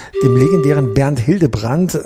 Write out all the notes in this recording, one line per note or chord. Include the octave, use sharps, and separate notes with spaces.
G4